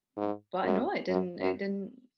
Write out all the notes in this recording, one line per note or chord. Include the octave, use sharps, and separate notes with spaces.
G#2
F#2
F#2
F#2